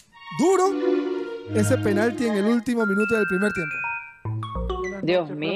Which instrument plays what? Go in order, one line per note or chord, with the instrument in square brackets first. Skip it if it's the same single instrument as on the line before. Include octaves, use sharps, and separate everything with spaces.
[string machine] A#5 C#6
D4 F4 F#4 B4 D5
A#4
G#2 D#4 F5 F6 G6
D#4 F4
D#5 G#5 C6 A#6
[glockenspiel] F6
E7
G6
F#6
D7
D#7
A#5
[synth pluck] A2
C#6
A#1
F#4
B6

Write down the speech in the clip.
duro ese penalti en el último minuto del primer tiempo. Buenas Dios noches, mío.